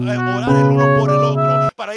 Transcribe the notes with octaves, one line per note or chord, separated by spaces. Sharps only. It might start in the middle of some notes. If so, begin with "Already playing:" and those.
Already playing: B2
F#4
C#3 B4
C#5
D5
E5